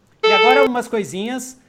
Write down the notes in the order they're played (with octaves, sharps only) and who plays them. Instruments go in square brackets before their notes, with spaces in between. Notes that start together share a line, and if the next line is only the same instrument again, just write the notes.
[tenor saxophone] A4